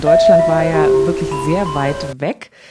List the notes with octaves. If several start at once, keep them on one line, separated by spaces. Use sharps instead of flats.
E5
F4
C5
G4
E4
B5
C6
C#5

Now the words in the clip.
Deutschland war ja wirklich sehr weit weg.